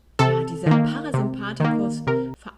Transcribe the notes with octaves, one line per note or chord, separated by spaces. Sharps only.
C3 A4
D#3 A#3
C3
D#3 A#3
C3 A#4